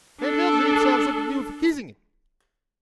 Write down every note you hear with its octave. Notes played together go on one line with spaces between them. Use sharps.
D4 A4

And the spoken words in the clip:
Geert Wilders riep zelfs op tot nieuwe verkiezingen.